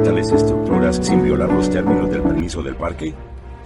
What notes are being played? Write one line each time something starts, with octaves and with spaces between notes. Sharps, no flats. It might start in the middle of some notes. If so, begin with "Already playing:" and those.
Already playing: A2 A3 D4 A4
A2 A3 D4 A4
F#3 B3 F#4 B4
F#3 B3 F#4 B4
F#3 D4 B4
F#3 D4 B4
E3 D4